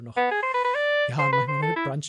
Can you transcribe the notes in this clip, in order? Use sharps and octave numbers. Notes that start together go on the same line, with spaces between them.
B3
G#4
C5
B4
B4
D5
C5
B4
C5
A4
E4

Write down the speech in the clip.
noch ja, manchmal noch eine Brunch